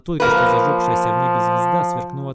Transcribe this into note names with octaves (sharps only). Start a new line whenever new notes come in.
F3 A#3 B4